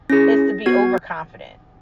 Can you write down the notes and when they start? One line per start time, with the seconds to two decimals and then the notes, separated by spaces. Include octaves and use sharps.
0.10 C#4 E4 G#4 A#6
0.66 B3 F#4 G#6